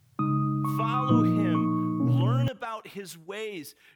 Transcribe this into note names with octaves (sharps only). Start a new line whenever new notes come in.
C#3 G#3 D#4 D#6
C#6
C#6
D#6
A#2 F3 A#3 D#4
C#6
B2 A#3 C#4